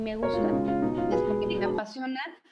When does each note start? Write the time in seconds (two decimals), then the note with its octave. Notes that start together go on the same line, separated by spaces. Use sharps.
0.23 B2 A#4 C#5
0.33 G#3 F4
0.43 D#4
0.53 C#3 F4
0.68 C#3 F4
0.82 B2 D#4
0.98 F#3 F4
1.12 B2 G#4 B4
1.27 G#3
1.42 B2
1.57 F#3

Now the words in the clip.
me gusta, es porque me apasiona